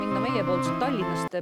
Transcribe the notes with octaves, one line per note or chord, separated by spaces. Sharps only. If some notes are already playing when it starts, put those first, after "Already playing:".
Already playing: C4 D#4
C3
C3 D4
C4
E3 D#4
E3
C4 A4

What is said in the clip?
minna meie poolt siit Tallinnast